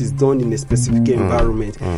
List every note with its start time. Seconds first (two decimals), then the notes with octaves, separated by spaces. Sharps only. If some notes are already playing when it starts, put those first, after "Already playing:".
Already playing: C#3
0.70 B2
0.89 A#2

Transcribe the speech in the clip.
is done in a specific environment.